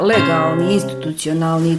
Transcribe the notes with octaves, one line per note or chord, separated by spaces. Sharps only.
C3 C#4 C5